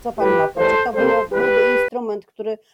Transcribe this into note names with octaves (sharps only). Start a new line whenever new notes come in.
A2 G3 G4 B4
A2 E3 G3 A4 C5
C3 G3 A4 C5
C3 E3 G3 G4 B4